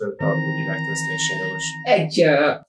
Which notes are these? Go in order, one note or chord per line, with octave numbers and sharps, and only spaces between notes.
D#3 E3 C4 A#5